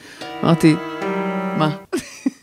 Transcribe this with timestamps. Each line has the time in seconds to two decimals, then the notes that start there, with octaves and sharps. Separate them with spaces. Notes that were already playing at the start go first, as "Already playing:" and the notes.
0.21 D#3 E4 A#4 D5 F#5
1.02 F#3 G3 G4